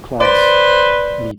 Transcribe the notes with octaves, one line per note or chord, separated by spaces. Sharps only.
B4 C5 D5 B6